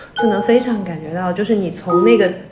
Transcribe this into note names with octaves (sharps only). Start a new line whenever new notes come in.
A#4 G#5 F#6 G7
F4 D#6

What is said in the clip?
就能非常感觉到，就是你从那个